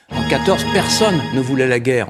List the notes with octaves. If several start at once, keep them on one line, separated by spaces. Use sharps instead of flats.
D#2 A2 G#4 A#5 G#6